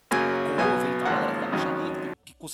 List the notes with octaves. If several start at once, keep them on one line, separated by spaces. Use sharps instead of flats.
F#2 C#3 F#3 A#3 C#4 G#5
B1 B2 F#3 B3 G#5
G#1 G#2 F3 A#3 C#4 F#5
F2 D#3 F#3 C#4